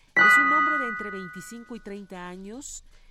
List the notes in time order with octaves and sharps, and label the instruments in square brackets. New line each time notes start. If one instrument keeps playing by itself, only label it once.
[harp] D#6 F#6 B6